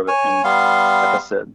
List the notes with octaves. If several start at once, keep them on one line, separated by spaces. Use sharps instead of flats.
C#5 G#5
G3 B3 F5 C6